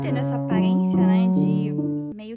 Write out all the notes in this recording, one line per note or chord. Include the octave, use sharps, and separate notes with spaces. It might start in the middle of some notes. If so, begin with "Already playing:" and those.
Already playing: C#3
C#4
F#3
F#3
D3
D4